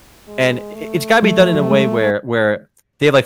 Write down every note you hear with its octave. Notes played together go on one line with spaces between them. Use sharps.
G#3
A3
F#3 A3
F3
F#3
G#3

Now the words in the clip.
And it- it's got to be done in a way where where they have like